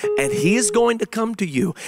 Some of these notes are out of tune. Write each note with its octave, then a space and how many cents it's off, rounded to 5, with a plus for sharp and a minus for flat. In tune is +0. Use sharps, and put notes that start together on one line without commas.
G#4 +10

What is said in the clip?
and he is going to come to you.